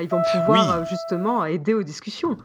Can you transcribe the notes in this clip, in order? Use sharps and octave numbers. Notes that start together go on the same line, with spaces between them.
E5
E5